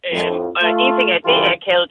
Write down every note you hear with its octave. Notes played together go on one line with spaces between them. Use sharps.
F2 A2 F3
A3 F4
C#3 E3 G3 F4 G4 A4